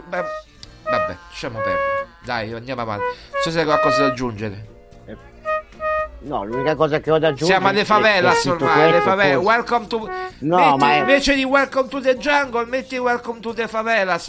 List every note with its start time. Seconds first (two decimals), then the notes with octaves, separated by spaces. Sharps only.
0.17 D#5
0.87 D#5
1.58 C#5
2.99 B4
3.34 C#5
3.70 D#5
5.47 D#5
5.82 D#5
6.52 B4
7.23 G#4
7.58 F#4
7.93 G#4
8.29 A#4
8.64 G#4
10.05 F#4
10.76 F#4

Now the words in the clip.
ma- Vabbè, lasciamo perdere. Dai, andiamo avanti. So se hai qualcosa da aggiungere. No, l'unica cosa che ho da aggiungere Siamo alle favelas ormai, alle questo, favelas. Welcome to. No, metti- ma è- Invece di welcome to the jungle, metti welcome to the favelas.